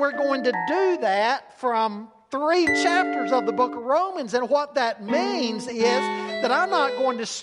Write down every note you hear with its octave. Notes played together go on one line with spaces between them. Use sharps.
D4 D#4 D5 F5 A6
F#5 A5 A#5 G#6 A#6 B6
D#5
D4 G4 A4 F5 B6
A3 B3 A#4
G#3 F#4 A5
E5
B4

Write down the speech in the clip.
we're going to do that from three chapters of the book of Romans. And what that means is that I'm not going to